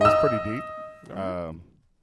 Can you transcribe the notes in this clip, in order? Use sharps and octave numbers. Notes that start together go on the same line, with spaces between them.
D#5 E6